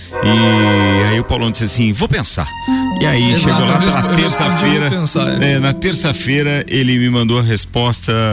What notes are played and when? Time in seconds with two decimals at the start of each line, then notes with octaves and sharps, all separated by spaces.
0.12 D#4 F#4 B4 C5
1.15 C3
2.46 A#5
2.68 C4
2.91 F#3
3.43 D#4 F4
4.30 D4 F4 G#4 D7
5.15 F3 G3 E4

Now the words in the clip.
E aí o Paulão disse assim: vou pensar. E aí Exato, chegou lá pela terça-feira. É. É, na terça-feira ele me mandou a resposta